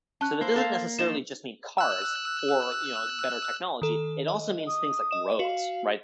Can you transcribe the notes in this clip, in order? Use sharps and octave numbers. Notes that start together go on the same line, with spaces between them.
C#4 A5 F#6
A#3 E4 C5
A4 C5 F5
F3 D#4 E7
E6 F#6
D#3 A4
D#5
D#6
D#5 E7
F#4 F5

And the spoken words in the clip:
So that doesn't necessarily just mean cars or, you know, better technology. It also means things like roads, right?